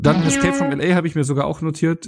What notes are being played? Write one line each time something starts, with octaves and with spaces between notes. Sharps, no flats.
A3
F#3
E3
C#4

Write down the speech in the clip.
Dann Escape from LA habe ich mir sogar auch notiert.